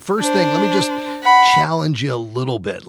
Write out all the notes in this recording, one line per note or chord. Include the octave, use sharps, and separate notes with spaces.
D4 C5
F#5 B5